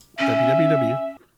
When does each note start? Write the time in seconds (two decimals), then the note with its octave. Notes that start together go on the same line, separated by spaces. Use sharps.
0.19 C#4 E5